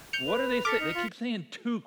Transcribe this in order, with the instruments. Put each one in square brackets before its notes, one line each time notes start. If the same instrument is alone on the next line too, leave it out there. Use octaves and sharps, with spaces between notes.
[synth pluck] G6 C#7 [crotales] F7
[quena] B4
[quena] A4 [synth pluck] D6 [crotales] F6 B6 C#7
[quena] D#4
F4